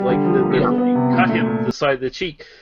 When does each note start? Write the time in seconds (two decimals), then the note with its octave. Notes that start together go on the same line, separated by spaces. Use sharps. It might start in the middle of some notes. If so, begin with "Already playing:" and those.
Already playing: G3
0.08 D3
0.25 F3
0.42 A#3
0.60 B3
0.78 B3
0.95 C3
1.13 A#2
1.29 A3
1.46 A#2